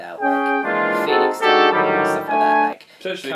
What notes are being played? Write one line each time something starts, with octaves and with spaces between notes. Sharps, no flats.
C#4 G#4 G5
E3 F3 G#3 A#3 D4 F4
C4 D#4 F#4 G#4 A4
G#3 D4 D#4 F#4 G4 A4
A2 D3 D#3 F#3 G3
A3 D4 G#5